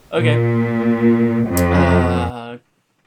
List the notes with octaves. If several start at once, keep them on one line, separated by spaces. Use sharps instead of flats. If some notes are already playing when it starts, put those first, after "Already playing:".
A#2
F2